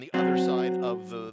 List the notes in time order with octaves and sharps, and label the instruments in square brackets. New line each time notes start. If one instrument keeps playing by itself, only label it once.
[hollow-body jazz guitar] F#3 C4